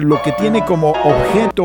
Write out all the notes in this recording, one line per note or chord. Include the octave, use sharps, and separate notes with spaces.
C#5 D5 F5 A5 C#6
D3
E5 B5
F4 F#4 D#5 F5 G#5 A#5
G3 B3 F#4 A4 C#5 D#5
C2 F#3 G3 D#6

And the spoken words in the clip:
lo que tiene como objeto